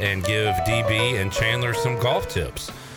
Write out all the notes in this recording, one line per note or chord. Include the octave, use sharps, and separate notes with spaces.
D5
F#5
E5
D5
C#5
B4
C#5
A#4
B4